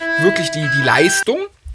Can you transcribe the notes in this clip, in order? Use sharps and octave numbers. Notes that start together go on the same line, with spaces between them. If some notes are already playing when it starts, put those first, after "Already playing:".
Already playing: E4
E4
G4